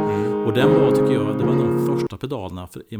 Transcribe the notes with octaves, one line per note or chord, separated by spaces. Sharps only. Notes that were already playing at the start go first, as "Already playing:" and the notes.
Already playing: D#3 G#3 D#4
C#3 G#3 C4 D#4
C#3 F3 A#3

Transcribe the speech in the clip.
Mm. Och den var, tycker jag, det var en av de första pedalerna, för, i och